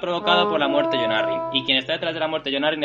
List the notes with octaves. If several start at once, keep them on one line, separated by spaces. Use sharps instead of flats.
G#3
E4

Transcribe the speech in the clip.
provocado por la muerte de Jon y quien está detrás de la muerte de Jon